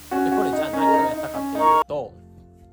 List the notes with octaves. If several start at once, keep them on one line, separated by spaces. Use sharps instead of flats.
C#4 F#4
C#4 F#4
D#4
C#4 A#4 D#5 A#5
D#4
D#4
C#4
D#4 A#4 C#5 A#5 C#6